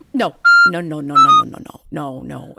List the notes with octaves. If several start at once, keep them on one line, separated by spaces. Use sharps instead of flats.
F6
E6
D#6